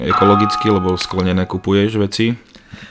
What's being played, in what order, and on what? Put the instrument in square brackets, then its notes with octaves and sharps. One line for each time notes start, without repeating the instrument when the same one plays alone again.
[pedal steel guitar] F#5 G#5 C#6 D#6 E6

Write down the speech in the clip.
ekologicky, lebo sklenené kupuješ veci?